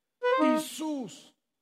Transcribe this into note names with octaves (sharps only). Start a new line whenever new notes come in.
B4
C5
D#4